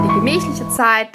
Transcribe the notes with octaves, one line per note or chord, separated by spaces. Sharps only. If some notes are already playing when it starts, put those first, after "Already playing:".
Already playing: G#2 E3 B5
C#6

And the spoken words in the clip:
die gemächliche Zeit.